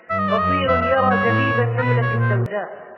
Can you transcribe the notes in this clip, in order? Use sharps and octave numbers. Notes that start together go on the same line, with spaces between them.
G2 E5
D#5
D5
F#2 D#5
F2 E5
E5
G2 D#5
C#5
A2
A#2
A#4
B2 B4
C#5
A#2
C5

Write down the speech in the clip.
بصير يرى دبيب النملة السوداء